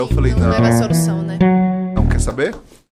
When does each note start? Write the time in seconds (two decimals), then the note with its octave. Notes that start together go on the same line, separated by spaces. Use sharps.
0.11 A#1
0.37 F2
0.58 A#2
0.90 E3
1.41 F#3
1.97 D#1